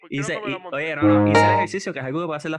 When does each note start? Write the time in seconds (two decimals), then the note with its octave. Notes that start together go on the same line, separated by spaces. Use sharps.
1.01 G#2
1.35 G#3 A#4